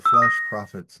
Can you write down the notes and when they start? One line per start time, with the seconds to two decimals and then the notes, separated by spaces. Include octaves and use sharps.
0.06 E6
0.14 D#6
0.22 A#6